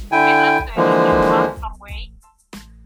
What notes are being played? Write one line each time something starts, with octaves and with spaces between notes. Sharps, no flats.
D3 E4 G5 G#5
D3 E3 F3 G#3 A#3